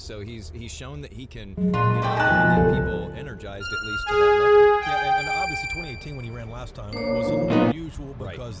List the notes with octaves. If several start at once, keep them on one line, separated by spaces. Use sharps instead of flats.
F#3 G#3
A#2 D4 F4
A3 D5 G5
D#4 G#5 A5 F#6
B2 F3 A#3
C2 F#2 C#3 G3 A4
F6
G#4
G5
D7
A#3 D4 C5 C#5
D#3 F3 A#3
A#2 D#3 F#3 B3 C#4 D#4 F4